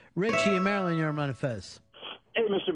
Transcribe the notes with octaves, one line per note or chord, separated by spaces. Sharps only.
C#5 E5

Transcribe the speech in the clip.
Richie in Maryland, you're on Ron Fez. Hey, Mr.